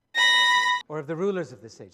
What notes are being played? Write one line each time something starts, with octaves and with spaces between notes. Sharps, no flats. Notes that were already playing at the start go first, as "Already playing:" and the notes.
B5 A#6